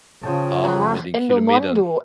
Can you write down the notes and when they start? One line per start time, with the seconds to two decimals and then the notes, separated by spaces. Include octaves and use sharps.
0.23 C#3 F3 G5 A5
0.64 F#3 G#4 B4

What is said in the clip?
haben Ach, mit den Endomondo.